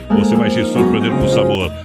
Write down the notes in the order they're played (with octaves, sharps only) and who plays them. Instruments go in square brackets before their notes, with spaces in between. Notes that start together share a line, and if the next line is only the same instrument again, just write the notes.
[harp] G#3 A#3 A4 A#4 F#6
F2 A#3 E6
F6
G#2 F#3 B3 C#4 F#4
C#3 C4
F4 G#4